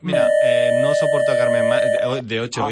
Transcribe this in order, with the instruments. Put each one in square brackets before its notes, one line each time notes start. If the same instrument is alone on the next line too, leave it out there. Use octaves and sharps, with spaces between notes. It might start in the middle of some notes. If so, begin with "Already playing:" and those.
[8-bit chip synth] D5 D#5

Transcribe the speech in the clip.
Mira, eh, no soporto a Carmen Ma- de de ocho, Ah.